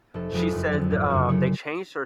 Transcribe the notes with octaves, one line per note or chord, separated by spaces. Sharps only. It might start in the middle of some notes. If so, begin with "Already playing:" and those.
F1 A4
F2 F3 G#3 B4
F#1
F2 D3
G#1
F#2 C#3
F#1 C#5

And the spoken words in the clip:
she says that, uh, they changed her.